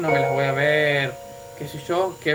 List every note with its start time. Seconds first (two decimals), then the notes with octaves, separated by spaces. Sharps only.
0.08 A#4 B4 C#5 F5 C#7